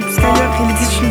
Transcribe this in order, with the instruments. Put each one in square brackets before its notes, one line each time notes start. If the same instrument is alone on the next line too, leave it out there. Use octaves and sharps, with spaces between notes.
[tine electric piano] E5 F5 A5 C#6